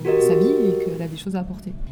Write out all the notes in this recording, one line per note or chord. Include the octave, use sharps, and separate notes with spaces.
F#4 G4 A#4 D#5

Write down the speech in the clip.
sa vie et qu'elle a des choses à apporter.